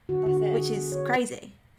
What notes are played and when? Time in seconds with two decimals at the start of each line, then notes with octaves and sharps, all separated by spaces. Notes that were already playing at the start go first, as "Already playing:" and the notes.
0.09 D3 F#4
0.26 D3 F#4
0.37 F#4
0.42 D3 G#4
0.59 D3
0.76 B3
0.92 D3 C#5